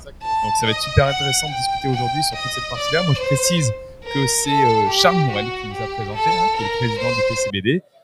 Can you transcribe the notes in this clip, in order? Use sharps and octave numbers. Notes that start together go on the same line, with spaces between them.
A5
D#5
F#5
G5
G5
D#5
D5
C5
A#4
A4
G4
F#4
G4
A4
A#4
C5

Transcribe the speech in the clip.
Exactement. Donc ça va être super intéressant de discuter aujourd'hui sur toute cette partie-là. Moi, je précise que c'est euh, Charles Morel qui nous a présenté, hein, qui est le président de l'UPCBD,